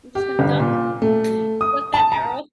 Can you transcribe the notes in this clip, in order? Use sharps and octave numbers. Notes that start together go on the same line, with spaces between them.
G4
G1
A#2
A3
D#6
A5
A#5